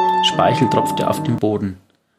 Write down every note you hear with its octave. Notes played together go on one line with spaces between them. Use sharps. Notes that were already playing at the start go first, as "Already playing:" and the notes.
Already playing: F#3 A5
D#3
G2
D#3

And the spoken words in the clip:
Speichel tropfte auf den Boden,